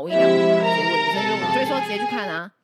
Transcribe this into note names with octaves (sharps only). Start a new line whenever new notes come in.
C3 F3 G#3 E4 E5
A#4 A#5
C3 F3 G#3 A4 A5
G#4 G#5